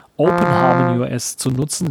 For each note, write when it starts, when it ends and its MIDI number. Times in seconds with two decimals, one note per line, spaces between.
0.25 0.95 53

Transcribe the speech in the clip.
Open Harmony OS zu nutzen.